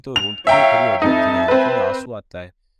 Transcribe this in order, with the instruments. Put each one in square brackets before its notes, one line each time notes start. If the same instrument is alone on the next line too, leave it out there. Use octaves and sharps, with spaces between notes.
[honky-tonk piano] F7
[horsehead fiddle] C#5 F5 [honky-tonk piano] E5 G5 A#5
[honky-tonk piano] F2 D#4 [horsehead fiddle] E5 A5
[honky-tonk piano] C4 B4